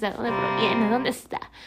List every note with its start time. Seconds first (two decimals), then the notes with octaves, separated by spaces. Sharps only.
0.25 C3 G3 A#3 C4